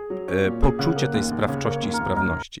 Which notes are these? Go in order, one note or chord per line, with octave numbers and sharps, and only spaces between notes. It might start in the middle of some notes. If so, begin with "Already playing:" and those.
Already playing: G#4
F#3
C#4
A#2
G#4
C#3 F#5
A#3
D#2
D#2
C#3 C#5
A#3
C#5
D#2
A#4
D#2
F#2 A#4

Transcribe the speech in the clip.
poczucie tej sprawczości i sprawności.